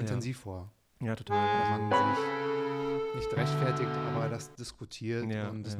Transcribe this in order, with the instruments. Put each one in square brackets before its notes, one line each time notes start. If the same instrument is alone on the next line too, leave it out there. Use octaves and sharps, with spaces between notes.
[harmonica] G#3
[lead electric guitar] C#3 G#5 [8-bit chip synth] C4 [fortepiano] B4 C#5 B5
[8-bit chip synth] A4
[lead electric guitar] B2 E5 [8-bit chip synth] D3